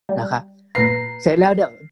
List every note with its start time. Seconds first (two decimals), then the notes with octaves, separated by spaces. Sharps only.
0.09 G3
0.75 A#2 B4 A#5 C7